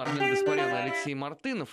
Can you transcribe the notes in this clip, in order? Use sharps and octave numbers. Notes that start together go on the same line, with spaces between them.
C#3
G4
D4
F4
G3
E4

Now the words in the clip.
Армен Гаспарян и Алексей Мартынов.